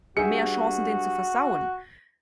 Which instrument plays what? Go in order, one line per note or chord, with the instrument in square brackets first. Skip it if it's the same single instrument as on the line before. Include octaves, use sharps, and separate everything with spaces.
[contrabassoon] G2 [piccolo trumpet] F#4 [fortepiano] G#4 E5 G5 [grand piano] C#7